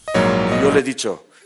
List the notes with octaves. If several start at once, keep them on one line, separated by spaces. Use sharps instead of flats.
D#5
A#1 G#2 F#3 A#3 C#5
D#5